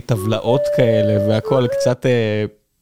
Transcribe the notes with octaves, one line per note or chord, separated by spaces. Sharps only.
F#4
D5
A4
B4
C#5